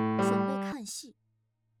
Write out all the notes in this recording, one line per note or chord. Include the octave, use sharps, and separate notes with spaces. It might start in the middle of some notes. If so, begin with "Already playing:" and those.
Already playing: A2
G3